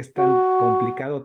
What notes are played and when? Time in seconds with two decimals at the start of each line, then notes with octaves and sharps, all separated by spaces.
0.18 F#4